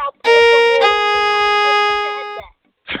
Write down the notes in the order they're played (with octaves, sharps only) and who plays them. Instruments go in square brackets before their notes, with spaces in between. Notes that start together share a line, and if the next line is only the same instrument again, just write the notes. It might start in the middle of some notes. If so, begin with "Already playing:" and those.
[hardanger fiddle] A#4
G#4